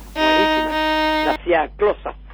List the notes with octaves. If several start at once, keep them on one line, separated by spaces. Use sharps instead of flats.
D#4
D#4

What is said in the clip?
buenísima. La hacía Closas,